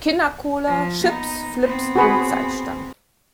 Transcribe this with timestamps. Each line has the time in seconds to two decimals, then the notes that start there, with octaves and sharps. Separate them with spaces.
0.67 F3
1.04 B3 D#4
1.63 B3 C4
1.96 F#4 G#4 B4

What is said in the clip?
Kindercola, Chips, Flips und Salzstangen.